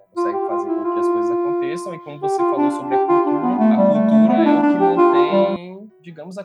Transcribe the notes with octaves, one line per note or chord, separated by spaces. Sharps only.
F4
G4
F4
E4
F4
G4
F4
D4
G4
F4
D4
B3
A3
G3
A3
A3
B3
E4
D4
D4
G4
F4
F4
G3